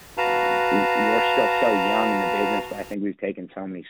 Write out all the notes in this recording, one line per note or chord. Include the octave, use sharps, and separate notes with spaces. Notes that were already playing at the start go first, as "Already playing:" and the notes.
F#4 B4 F5 A5 A#5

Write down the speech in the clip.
um, you're still so young in the business, but I think we've taken so many